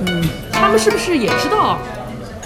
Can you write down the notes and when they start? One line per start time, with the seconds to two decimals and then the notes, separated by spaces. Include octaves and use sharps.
0.07 F#5
0.53 A3 F4 A4
0.90 A#4
1.28 B3 F#4